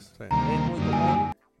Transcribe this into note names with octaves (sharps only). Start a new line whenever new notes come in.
D2 C3 D#3 G3 A#3 A#5
F#2 D3 G3 A#3 D#4
G#5
G#5